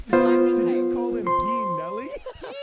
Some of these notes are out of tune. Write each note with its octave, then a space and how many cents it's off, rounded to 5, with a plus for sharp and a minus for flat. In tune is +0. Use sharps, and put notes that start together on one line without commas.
B3 +0 F4 +0 C5 +5
C5 +0 C6 +0